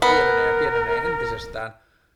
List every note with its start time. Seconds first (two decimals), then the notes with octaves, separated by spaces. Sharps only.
0.02 B3 A#4